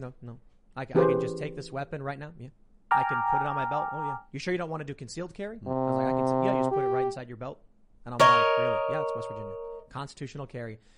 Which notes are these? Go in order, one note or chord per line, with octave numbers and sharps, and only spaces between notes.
E3 C#4 G4 G#4 B4 C5
G5 G#5 A#5 D6 F6
C3
G4
A#4 C#5 D#5